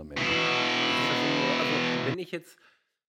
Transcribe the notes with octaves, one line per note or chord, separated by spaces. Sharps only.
B2 E4